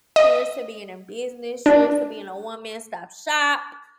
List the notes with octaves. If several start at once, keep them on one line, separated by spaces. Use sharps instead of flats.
D#5
D4